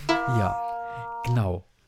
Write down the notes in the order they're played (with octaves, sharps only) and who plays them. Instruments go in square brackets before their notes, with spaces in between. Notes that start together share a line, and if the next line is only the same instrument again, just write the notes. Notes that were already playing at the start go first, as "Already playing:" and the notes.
[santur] A#3 [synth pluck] E4